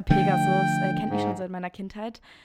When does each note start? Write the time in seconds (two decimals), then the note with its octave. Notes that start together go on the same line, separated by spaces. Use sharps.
0.10 D3 F3 A3 G5
1.10 G#2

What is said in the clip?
Pegasus äh, kenne ich schon seit meiner Kindheit.